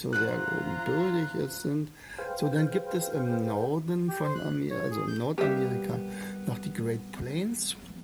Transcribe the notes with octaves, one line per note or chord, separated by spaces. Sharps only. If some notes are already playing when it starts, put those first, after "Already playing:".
E2 G#2 F3 F4 A#5 F#6
G#4 B4 C5 F5 G5
G4
C5
F#6
C#5
G#4
G6
G3 A#3 B3 G4 E5